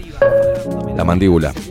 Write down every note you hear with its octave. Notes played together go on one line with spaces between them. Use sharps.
A#2 C#5
F3 G#3 C#4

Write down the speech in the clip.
la mandíbula.